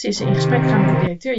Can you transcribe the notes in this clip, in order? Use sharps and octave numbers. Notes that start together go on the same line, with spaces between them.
C3 D#3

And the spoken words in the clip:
Ze is in gesprek gegaan met de directeur.